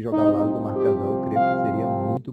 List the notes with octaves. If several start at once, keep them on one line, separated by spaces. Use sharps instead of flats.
C2 C3 F3 C4 D#4
G4
F5